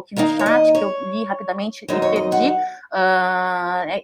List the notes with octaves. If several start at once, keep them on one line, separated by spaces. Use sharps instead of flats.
D#3 A#3 D#4 F5
C#5
D#5
C#5
F#2 D#3 F#3 C4 D#4 D#5
C#5
D#5
F#5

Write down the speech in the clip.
aqui no chat, que eu li rapidamente e perdi, uh,